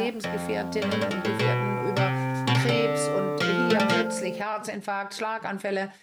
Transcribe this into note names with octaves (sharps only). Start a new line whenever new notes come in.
F2
G2
A2
G2
F2
A2
B2
C3
B2
C3
D3
F3
A3
G3
F3